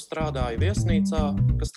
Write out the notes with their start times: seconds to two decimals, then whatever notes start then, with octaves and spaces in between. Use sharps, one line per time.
0.20 C#2
0.41 D3
0.58 F#2
0.77 A2
0.89 G3
1.18 G2
1.37 B2
1.49 A#1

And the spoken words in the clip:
strādāja viesnīcā, kas